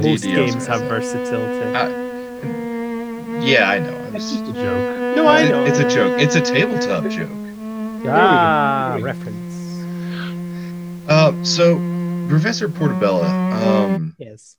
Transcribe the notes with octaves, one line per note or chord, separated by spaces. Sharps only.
C4
B3
A#3
A#3
B3
A3
B3
B3
B3
A3
G#3
A3
A#3
A3
F3
F3
F#3
F#3
G3